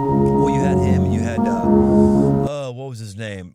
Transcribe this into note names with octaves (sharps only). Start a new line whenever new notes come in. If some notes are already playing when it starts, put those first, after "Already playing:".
Already playing: C#3 A#5
C#2
C#3
F#2
F#2
A#3
A#3
C#2
C#2
C#3